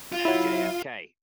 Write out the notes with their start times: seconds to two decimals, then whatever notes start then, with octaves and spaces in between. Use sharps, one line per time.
0.12 F4
0.25 F#3 E4